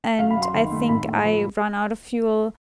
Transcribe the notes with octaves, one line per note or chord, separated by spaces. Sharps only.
F#2 F5
B5
F#3
C6
D#3
A3
A2 B5
A3
F3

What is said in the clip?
And I think I run out of fuel